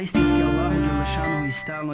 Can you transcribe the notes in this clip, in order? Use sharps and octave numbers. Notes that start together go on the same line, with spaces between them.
C2 F3 A3 A#3 D4 F4
G3
B6